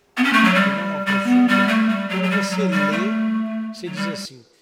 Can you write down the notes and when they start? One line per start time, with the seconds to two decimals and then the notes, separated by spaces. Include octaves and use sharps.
0.17 B3
0.24 C#4
0.33 A3
0.44 F#3
0.54 G3
1.06 G3
1.26 B3
1.48 G3
1.68 A3
1.89 G3
2.09 F#3
2.23 F#3
2.31 G3
2.50 F#3
2.71 G3
2.92 A3
3.86 F#3
3.96 G3